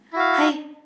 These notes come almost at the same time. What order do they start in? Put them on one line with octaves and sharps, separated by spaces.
E4 F#4 F5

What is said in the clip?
Hay